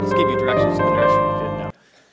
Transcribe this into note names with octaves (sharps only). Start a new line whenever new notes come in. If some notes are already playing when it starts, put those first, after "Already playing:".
Already playing: A#1 G#2 G3
C5
C5
D#5
G#1 G2 F3 D5
C5
D5
C5